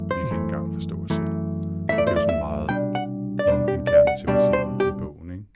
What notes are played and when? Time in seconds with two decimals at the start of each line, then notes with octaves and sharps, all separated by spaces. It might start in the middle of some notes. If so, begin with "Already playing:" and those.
Already playing: F#2 E3 A3
0.11 C5
0.30 F#2 E3 A3
1.10 F#2 E3 A3
1.89 F#2 E3 A3 E5
1.98 D5
2.07 C5
2.16 D5
2.29 E5
2.68 C2 B2 G3 D4 G5
2.95 F#5
3.39 D5
3.47 C2 B2 G3 D4 C5
3.68 G4
3.87 D5
4.07 F#5
4.27 C2 B2 G3 D4
4.53 C5
4.80 G4